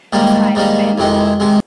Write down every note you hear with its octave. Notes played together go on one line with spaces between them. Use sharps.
G#2 D#3 G3 A#3
G#2 D#3 G3 A#3
F2 C3 D#3 G#3
C3 D#3 G#3